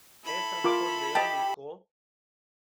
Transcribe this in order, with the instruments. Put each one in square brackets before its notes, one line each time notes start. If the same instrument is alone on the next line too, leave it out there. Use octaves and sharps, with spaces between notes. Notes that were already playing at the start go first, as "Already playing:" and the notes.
[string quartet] E4 A4 B5
[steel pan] F4 A#4 D6
[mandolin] G4 [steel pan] D#5 A5